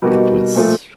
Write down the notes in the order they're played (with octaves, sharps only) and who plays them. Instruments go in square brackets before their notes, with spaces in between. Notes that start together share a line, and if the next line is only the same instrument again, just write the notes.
[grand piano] B2 G3 A#3 D#4 F#4
A#2 F3 A3